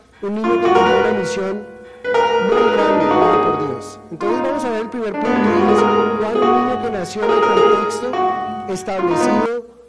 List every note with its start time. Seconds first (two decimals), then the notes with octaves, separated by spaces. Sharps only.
0.44 F4
0.65 F#4
0.75 A#4
0.86 B4
2.04 B4
2.14 A#4
2.52 G#4
2.57 A#4
2.68 B4
2.79 D#4
2.90 D4
3.00 D#4
3.11 F#4
3.22 G#4
3.33 G#4
4.20 F4
4.29 D#4
5.14 D4
5.25 B3
5.35 G#3
5.47 F4
5.57 F#4
5.68 G#4
5.78 A#4
5.90 G#4
6.35 G#4
6.42 F#4
7.22 A#4
7.29 G#4
7.42 A#4
7.57 G#4
8.13 F#4
8.99 F4
9.11 D#4
9.20 B3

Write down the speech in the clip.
un niño que tenía una misión muy grande dada por Dios. Entonces vamos a ver el primer punto y es Juan, un niño que nació en el contexto establecido